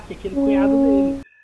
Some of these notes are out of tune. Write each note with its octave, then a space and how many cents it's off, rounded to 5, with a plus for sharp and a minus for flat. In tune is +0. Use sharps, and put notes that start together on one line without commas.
C#4 -15